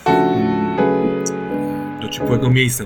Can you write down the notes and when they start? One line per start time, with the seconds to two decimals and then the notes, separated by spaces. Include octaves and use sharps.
0.06 C#3 F3 A3 D4 F#4 A4
0.77 C#3 F#3 A3 C#4 G#4 B4
1.50 D3 G#3 B3 D4
2.20 D3 G#3 C#4 G#4 B4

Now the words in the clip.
mm, do ciepłego miejsca.